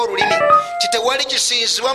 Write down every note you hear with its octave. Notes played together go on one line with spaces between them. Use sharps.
G#5
E5
D5
D#6
F5